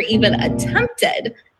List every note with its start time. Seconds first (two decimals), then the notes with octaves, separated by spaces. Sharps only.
0.12 C2 A#2 A#3
0.43 C2 A#2 A#3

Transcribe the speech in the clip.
even attempted.